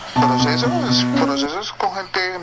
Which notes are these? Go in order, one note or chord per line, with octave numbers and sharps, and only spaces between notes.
B2 A5
B2
B2
B2
C#4